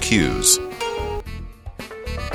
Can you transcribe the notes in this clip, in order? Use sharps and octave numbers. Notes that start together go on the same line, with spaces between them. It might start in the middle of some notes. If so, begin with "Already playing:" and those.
Already playing: F#4
G#4 A#4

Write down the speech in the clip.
cues.